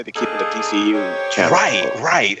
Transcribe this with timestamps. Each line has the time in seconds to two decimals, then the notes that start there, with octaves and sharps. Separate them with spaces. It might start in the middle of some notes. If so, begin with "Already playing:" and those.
0.15 A#3 D4 D#4 G#4 A4
0.94 G4 C5 C#5